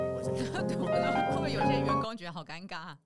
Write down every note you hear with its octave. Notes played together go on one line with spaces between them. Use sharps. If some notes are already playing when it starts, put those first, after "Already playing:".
Already playing: F2 C3 G3 D#5
F2 C3 G3
C3 F3 G#3
D#5
C3 F3 G#3 F5
F5
G5
F2 C#3 G3
F2 C#3 G3 G#5
C#6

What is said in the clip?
不会怎样。对，我说会不会有些员工觉得好尴尬？